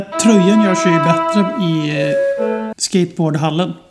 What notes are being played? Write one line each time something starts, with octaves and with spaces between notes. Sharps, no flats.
E4
C#5
A3 B4